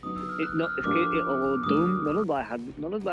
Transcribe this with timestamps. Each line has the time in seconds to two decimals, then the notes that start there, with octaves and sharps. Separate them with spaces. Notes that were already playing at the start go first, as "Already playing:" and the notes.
0.03 D3 F#3 B3 D#4 D#6
0.16 E6
0.29 F6
0.43 F#6
0.63 F6
0.84 F3 A#3 D4 G4 D6
1.63 D2 D3 G3 A#3 D#6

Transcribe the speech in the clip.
Eh, no, es que, eh, o Doom, no nos va a dejar, no nos va